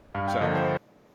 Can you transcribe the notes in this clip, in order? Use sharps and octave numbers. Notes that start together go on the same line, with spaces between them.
G2 F5
G5
D3 F3 A#3 D#5
C5